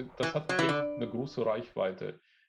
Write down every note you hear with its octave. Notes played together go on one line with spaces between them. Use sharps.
E3
F#3
E3
D3